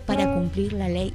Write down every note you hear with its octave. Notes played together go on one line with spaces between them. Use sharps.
C4
C#4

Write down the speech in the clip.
para cumplir la ley